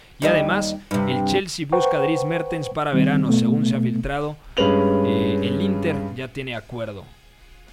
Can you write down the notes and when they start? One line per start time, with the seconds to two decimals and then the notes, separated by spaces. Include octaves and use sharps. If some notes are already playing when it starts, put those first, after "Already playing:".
0.22 D#2 G3 D#5
0.91 G2 C3
1.72 B4 C5 F#5 G5 A#5 C#6
2.93 D#3 G3 C4
3.30 B2 A3 B3
4.57 G2 G#3 C#4 B4 F7 F#7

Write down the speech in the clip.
Y además, el Chelsea busca a Mertens para verano, según se ha filtrado. Eh, el Inter ya tiene acuerdo.